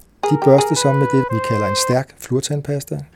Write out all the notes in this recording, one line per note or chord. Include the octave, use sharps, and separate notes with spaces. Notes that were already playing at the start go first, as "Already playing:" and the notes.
G#4 A#4
G4
G#4
B4
C5